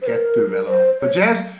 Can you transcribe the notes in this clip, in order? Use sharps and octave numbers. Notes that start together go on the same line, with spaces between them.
C5
A#4
C5
C#5